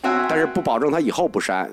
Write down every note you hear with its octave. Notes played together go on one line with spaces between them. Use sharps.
C4 C#4 F#4 E5 F#5 G#5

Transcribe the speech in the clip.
但是不保证他以后不删。